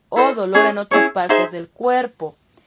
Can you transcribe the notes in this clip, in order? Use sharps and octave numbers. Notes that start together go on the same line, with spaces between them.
E4 A4 C5 D#5
C#4 E4 G#4 C#5
C#4 E4 G#4 C#5
D#4 G#4 C5 E5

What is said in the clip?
o dolor en otras partes del cuerpo.